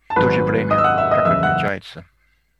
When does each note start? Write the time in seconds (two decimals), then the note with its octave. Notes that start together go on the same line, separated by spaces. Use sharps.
0.10 A5
0.16 G#1 G#2 F#3 B4 B5
0.71 D#5 D#6
0.78 E6
0.84 F#5 F#6
0.98 E5 E6
1.11 D#5 D#6
1.25 F#1 E2 C#3 E5 E6
1.43 F#5 F#6